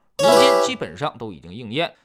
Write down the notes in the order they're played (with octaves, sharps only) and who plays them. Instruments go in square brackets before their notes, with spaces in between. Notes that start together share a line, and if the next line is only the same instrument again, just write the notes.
[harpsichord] C#5
C#4
E4
B4
G4